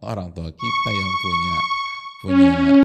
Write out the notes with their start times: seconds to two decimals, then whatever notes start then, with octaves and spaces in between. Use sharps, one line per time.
0.58 C#6
2.26 C#4